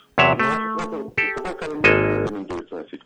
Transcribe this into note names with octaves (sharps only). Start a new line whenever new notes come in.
E2 C3 F#3 C#5 E5 F#5
A3
G4 A4
G#1 G#3 A#3 A4 D#5 G#5